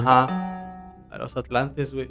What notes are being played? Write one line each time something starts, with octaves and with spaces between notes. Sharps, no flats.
G5
F#3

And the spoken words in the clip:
Ajá. A los Atlantes, güey.